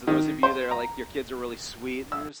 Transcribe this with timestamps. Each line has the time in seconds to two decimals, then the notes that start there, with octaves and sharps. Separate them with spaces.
0.07 D#3
0.43 C5
0.71 A#5
2.12 E6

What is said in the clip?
those of you that are like, your kids are really sweet, and they're just